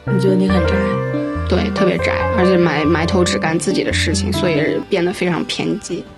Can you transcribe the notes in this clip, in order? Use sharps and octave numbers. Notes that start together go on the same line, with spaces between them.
C3 A#4
D4
E2 D5
C5
A#4
G3 C5
C3
D4
E2
G3
E3 D5
F2 C5
F2 C5
G3 D5
E3
F2
F2
G3
D3
D4
F2
G3
D3 E4
D4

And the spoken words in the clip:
你觉得你很宅？对，特别宅，而且埋埋头只干自己的事情，所以变得非常偏激。